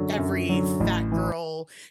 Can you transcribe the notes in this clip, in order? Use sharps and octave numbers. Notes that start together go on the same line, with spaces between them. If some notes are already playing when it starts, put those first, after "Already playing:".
Already playing: F#2 D3 F#3
F#2
D3 F#3
A1
E3